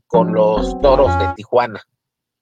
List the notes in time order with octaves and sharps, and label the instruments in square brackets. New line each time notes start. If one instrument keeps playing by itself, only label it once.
[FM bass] F3 [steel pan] F#3 G#3 D4
[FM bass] F1 [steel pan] F#3 B3 C4
[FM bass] F1 [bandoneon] D2
[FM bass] F2 [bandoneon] C#4 [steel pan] F4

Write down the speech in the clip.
con los Toros de Tijuana.